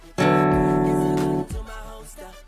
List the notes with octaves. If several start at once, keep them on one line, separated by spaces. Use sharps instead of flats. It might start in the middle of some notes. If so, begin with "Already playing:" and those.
E2 D3 F#3